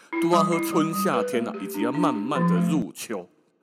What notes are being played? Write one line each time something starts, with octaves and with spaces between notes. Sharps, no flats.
E4
G3
E4
G3
G3
B4
A3
G4
D4
D4
G4
F3
A3